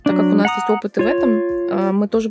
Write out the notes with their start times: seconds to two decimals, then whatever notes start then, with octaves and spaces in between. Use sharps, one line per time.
0.06 F#3 D4
0.45 F#5 A#5 D#6
0.99 F4 C#5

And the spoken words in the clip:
Так как у нас есть опыт и в этом, а, мы тоже